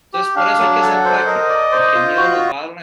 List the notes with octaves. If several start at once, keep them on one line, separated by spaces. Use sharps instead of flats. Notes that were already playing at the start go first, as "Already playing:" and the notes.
G4
D4 F5
F#3
A4 F#5
C5
A#4 D#5
D5
C5
F4
F#4